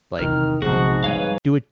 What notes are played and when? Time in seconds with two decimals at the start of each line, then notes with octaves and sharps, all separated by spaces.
0.19 E2 C3 D#3 F6
0.62 B1 G#2 C3 F3 F#4 G#4
1.04 G3 B4 C#5 F5